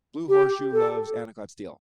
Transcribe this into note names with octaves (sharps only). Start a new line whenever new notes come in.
G4
A4